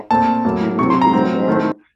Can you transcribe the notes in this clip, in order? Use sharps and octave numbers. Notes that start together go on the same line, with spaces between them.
A#2 A3 C4 A5
A2 F#3 A#3
C3 F#3 C4 C#6
C6
A#5
A2 F#3 C4
D#3 A3 C4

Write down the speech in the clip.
o Comendador Rui Nabeiro,